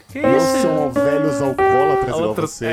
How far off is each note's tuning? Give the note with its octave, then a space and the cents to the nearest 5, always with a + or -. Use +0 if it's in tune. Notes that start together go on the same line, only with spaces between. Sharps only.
C4 +15
C#4 +30
G4 -25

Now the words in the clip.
Que não isso? são velhos alcoólatras igual Outros, vocês.